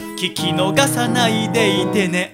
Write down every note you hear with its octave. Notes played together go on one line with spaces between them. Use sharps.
D#3
F3
F#3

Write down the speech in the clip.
聞き逃さないでいてね。